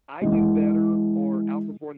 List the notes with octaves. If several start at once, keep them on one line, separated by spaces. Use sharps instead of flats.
E3 G#3